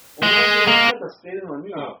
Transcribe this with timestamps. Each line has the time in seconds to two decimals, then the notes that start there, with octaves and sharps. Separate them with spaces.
0.23 G#3
0.67 A#3